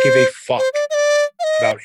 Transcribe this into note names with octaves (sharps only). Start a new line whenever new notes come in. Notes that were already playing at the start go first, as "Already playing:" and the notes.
Already playing: C5
C5
D5
D#5
D5
F5
D#5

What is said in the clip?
give a fuck about